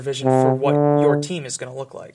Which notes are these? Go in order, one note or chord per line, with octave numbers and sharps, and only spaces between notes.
C3
D3